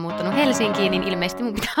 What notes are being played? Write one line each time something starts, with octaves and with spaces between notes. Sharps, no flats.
G#2
F#2
G#2
F#2
G#2
F#2
G#2
F#2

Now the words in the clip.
muuttanut Helsinkiin, niin ilmeisesti mun pitää